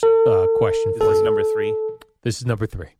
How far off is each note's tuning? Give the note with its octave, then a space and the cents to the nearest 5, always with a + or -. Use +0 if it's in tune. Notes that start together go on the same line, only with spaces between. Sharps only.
A4 +45
A4 -15